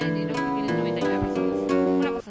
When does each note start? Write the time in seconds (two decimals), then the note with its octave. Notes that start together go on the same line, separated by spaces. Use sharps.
0.01 D3 E3
0.29 D3
0.34 C#3 B3 E4
0.68 A#2 E3
1.01 G2 B3 E4
1.35 F#2 A#3
1.52 G2
1.69 F#2 C#4 F#4
1.86 F#2
2.02 A#3